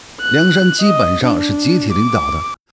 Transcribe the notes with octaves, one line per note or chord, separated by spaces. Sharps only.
F#6
D#5
D4
D6